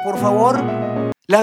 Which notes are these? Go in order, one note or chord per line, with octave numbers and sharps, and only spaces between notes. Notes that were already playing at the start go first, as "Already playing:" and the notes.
Already playing: F#5
B2 G#3 B3
A#2 G#3 B3 F#5
E5
D#5
A#2 G#3 C#4